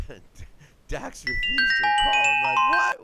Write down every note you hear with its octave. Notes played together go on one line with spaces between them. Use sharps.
B6
F7
G6
A#6
G#5
F#7
D#7
E7
A#5
C6
G6